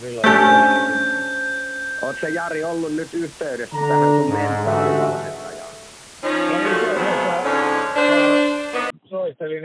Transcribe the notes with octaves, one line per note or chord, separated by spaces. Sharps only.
A3 C#4 D4 G4 C5 A5 G6
D3 D4 A#5
G#2
A1 D3 G#3 A3 F#4 E5
F3 C#4 D#4
D#3 F3 G3 A3 F#4
A2 C3 F3 F#3 G#3 B3
F2 G#2 D3 C#4
D4 C5
A#3 B3 D#4